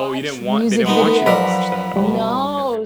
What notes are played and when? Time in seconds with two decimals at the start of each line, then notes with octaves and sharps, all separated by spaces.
0.86 G#3 B3 D#4 A#4 F#5 B5
1.26 F3 F#3 A#4 B4 D5 B6 D7
1.94 C#2 G3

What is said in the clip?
Oh, you didn't want. They didn't videos. want you to watch that. Oh, no. Okay, okay.